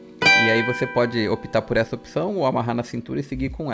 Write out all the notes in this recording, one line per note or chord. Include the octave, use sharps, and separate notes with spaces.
B4 G5